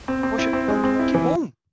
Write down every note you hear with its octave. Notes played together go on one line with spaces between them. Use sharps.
C4
C4
E4
C4
G#3
C4
E4
E3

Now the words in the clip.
poxa, quanto que bom,